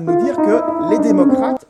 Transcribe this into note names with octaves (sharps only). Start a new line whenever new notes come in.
F4
E4
D#4
E4
E4
E4
D#4
D4
D4
C#4
C4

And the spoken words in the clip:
de nous dire que les démocrates